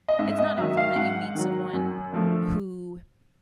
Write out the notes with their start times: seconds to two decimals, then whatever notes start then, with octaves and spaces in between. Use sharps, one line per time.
0.08 D#5
0.19 G#2 E5
0.39 D#5
0.58 D#3 F#3 E5
0.77 F5
0.96 G#2 F#5
1.35 D#3 F#3
1.73 F#2
2.13 D3 F3 A3